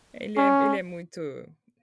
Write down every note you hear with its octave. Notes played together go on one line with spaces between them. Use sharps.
C#4